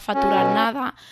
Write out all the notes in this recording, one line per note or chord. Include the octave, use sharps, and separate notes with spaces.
C#4 F#4 A4
B2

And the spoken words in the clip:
facturar nada,